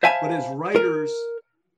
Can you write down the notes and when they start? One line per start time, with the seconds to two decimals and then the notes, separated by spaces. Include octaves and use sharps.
0.03 C5 E5 F5 G#5 A5 B5
0.76 A#4